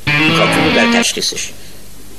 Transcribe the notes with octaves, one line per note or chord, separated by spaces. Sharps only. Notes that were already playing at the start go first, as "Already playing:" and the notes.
D3
D#3
E3
C#4
C4
B3
A#3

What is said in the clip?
کافی بود برای تشخیصش.